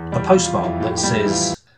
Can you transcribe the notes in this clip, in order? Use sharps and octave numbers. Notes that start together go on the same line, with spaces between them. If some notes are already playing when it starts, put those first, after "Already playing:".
Already playing: E2
G3 D5
F4
G3
F4
F2
E4
A2 F4
G4
G3
E4
E3
F4